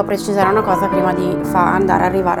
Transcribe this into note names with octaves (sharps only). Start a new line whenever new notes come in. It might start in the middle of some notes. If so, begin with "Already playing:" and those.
Already playing: A1 A2 E3
E3
C2 C5 C6
E3 B4 B5
D3 D4 D5
D3
D2
D2
C2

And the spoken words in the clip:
a precisare una cosa prima di fa- andare a arrivare